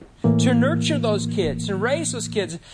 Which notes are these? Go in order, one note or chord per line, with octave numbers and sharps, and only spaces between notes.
A2 E3 A#3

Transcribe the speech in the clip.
to nurture those kids and raise those kids.